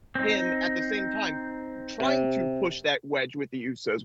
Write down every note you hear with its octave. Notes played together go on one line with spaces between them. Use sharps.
C4 D#4
C3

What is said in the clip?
him at the same time trying to push that wedge with the Usos.